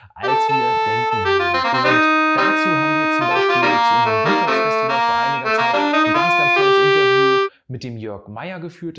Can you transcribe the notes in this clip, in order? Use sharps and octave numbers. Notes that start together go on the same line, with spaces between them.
G4
A4
A4
A4
G4
F4
C4
A#3
C4
G3 C4 D#4
G3 C4 D#4
F4
A4
G4
F4
D#3 G3 A#3
A3
D#3 G3 A#3
C3 F3 A3
A#3
A3
A#3
G3 A#3 D4
D#4
D#4
F4
G4